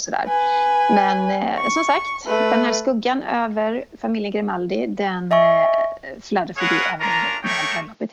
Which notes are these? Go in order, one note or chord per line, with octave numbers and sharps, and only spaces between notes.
B4 G#5
C#6
A3 B4
D#5 E5 G#5 C#6
G#4 A#4 B4 C#5 F5 F#5
C#4 D4 F4 A#4 A#5
A3 A#3 D#4 C#5 G5 C#6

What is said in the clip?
sådär. Men eh, som sagt, den här skuggan över familjen Grimaldi den eh, flödade förbi även under det här bröllopet